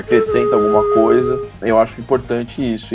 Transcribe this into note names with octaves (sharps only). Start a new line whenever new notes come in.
A4
A4
G#4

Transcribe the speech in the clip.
acrescenta alguma coisa. Eu acho importante isso.